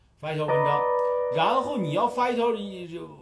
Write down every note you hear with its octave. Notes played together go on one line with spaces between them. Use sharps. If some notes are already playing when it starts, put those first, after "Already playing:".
B4 D5 D#5 A#5